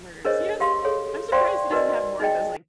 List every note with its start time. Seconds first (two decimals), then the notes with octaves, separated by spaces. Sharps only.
0.25 D4 G#4 A#4 C5 C#5 D#5
0.60 G4 F5 C6
0.84 G#4 A4 C#5
1.32 C5 D5 F5 G5 C6 C#6
1.71 D#4 F#4 A#4 B4 D5 D#5
2.20 D#4 G#4 D#5 G5